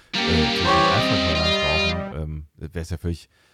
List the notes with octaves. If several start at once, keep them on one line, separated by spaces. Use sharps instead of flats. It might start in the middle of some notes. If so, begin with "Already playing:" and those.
G3 A#3 C#4 G4
E3 G4 C5 C#5
C4 D#5
G3 F4